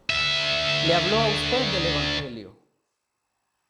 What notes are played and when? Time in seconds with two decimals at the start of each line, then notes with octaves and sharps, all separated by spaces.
0.10 D2 E5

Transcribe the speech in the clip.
le habló a usted del Evangelio?